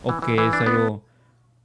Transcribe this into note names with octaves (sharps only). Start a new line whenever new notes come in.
E3
E3
E3
D4
B3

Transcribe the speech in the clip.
o que es algo,